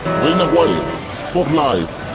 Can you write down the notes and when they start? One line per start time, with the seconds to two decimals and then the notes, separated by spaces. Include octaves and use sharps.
0.05 E2 G#2 F#3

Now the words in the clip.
Reina Water, Ford Life,